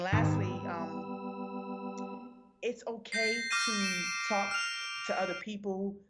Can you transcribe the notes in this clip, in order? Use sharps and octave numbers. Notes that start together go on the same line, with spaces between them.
G#2 D#3 G3 B3 E6
G6 A#6 C7
D6 F6 G6 A#6 D#7
D7 E7
F6 F7